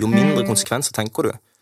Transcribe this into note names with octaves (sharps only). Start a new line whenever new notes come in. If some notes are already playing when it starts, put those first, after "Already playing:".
G3